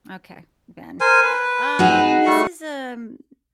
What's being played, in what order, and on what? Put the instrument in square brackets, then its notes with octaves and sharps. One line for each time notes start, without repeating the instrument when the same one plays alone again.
[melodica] A#4 C5 G#5
B4
[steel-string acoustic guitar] D#4 F#4 G#4
[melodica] G3 A3 C#6